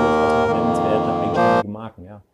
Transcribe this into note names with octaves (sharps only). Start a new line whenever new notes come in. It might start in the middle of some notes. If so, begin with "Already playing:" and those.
Already playing: D#2 D#3 A#3 A#4
F2 D#3 A#3
A#2 F3 A#3 C5